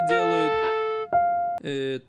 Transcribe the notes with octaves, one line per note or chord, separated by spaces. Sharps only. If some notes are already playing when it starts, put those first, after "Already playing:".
Already playing: F5
A#4
A4
F5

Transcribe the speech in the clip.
делают э,